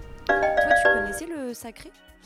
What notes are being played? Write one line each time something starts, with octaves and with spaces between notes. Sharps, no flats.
D4 G4 B4 D5 F5
D#5 G5
D5 F5
D5 F5
D#4 G4 B4 D5